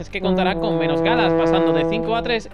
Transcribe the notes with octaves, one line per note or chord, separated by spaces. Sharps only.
F#3
E3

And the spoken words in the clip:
es que contará con menos galas, pasando de 5 a 3